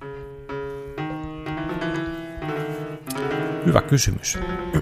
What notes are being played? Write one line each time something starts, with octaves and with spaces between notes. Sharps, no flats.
C#3
C#3
D#3
D#3
E3
F3
E3
E3
D#3
D3
D#3
C3
C#3
D3
D#3
E3
F#3
F3
F#3
F3